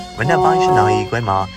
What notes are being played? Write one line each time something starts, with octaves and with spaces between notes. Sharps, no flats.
F#3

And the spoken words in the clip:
မနက်ပိုင်း၈နာရီခွဲမှာ